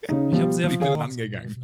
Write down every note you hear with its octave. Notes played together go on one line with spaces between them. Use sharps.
C#3 D#4
B2 F3 G3
F3
G#4 C#5 F5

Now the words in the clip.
Ich habe sehr Ich früh bin morgens rangegangen.